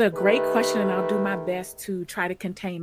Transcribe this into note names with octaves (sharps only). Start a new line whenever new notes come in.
D#3 A3 G4 B4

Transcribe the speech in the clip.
a great question, and I'll do my best to try to contain